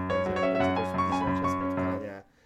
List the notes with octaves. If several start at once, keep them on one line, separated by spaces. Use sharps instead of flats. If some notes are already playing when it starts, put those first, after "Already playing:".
Already playing: F#2
C#4 C#5
F#3
C#5
C#4 E5
E5
F#2 F#5
C#4 G#5
F#2 C#6
C#4 G#5
B5
F#2
F#2 C#6
C#4
F#2